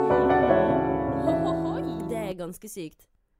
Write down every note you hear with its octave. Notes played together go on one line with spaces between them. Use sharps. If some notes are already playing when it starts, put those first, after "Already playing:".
Already playing: C#3 F#4 A4
D2 B4 D5
C#3 D5 F#5
D5
E3 C#5 E5
C#3
D2
C#3
E3 E5